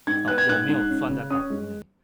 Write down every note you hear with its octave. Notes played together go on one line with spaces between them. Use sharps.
G#2 G#6
B3 F#6
G#6
G#2 F#6
G#2
C#4
C#3
C#4 D#6
G#3